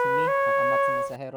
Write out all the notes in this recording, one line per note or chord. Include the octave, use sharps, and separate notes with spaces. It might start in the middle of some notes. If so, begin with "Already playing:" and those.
Already playing: B4
C#5